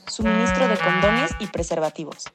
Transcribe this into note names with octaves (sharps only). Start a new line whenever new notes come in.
F#3
E3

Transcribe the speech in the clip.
Suministro de condones y preservativos.